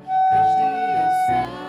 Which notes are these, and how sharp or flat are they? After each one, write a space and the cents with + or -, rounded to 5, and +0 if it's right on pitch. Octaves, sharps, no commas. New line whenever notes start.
F#5 +35
F#5 +5